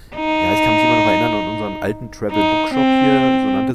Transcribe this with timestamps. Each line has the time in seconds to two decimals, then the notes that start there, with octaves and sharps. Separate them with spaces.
0.16 D#4
2.32 D#4
2.75 C4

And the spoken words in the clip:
ja, ich kann mich immer noch erinnern an unseren alten Travel Bookshop hier, so nannte